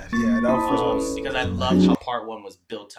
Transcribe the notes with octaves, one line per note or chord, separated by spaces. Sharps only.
A#3 C#6 A6
E4 C5 D#5 A5 B5 D#6
C#4 A4 B4 C#5
F#2
F#3 C4 D4 E4 G#4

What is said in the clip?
one yeah, that first one Um, was- because I love how part one was built